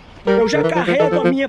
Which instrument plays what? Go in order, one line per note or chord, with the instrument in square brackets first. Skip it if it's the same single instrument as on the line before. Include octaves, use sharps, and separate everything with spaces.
[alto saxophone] G3 [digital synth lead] A#4
[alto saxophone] D3
E3
F3
F3
[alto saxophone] E3 [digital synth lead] A4
[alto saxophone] F3
F3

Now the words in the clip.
eu já carrego a minha